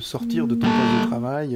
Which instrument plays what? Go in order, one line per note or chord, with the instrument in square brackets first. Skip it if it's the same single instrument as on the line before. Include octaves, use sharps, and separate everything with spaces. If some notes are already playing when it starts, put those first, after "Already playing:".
[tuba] A#3
[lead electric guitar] G3 A4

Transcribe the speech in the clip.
sortir de ton poste de travail